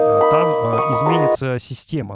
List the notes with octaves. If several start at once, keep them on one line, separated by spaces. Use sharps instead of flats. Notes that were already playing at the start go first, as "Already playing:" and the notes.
Already playing: A#3 D#4
B5
D#6
C#6
B5
G#3 B3 F4 A#5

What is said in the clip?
А, Там э, изменится система.